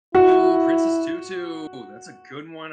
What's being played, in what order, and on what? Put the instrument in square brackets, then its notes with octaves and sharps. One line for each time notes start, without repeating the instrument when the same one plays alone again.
[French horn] E4 [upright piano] F#4